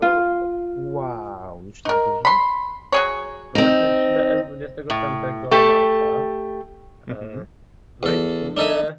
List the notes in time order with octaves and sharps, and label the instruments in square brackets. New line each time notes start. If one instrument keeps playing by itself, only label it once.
[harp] F4
[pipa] D#4 A#4
B5 C6
F#3 G#4 C#5
[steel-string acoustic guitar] C4 D#4
[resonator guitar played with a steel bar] A2
A3 G4 A4
[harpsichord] E2 A4
D4 D#4 A4 D#5 E5